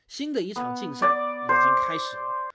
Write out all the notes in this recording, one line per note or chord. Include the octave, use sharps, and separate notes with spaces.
B3
D5
C5